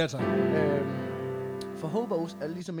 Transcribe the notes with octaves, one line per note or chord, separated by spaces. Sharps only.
G2 C3 F3 A3 E4 G4
C3